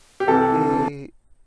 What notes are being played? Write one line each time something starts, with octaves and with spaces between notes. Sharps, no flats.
G4
C2 C3 E3 A4
C3 E3